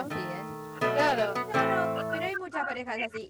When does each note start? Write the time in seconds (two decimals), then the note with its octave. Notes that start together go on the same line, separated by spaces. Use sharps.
0.10 D#3 A3
0.81 B2 F#3 A3 B3
0.99 B3
1.18 A3
1.35 B3
1.54 A2 E3 A3 C4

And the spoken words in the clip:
así, ¿eh? Claro, No, no, pero hay muchas parejas así.